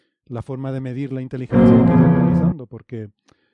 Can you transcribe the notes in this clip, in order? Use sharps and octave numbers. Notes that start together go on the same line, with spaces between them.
A1 B2 F#3 A#3 C4
E2 C#3 E3 F3